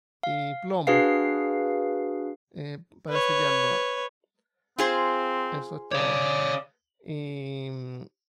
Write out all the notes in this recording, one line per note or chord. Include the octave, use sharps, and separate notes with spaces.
F5
D4 F#4 G#4 B4 F5 C7
B4 C#5
C4 F4 G#4 C5
C#5 D5 F5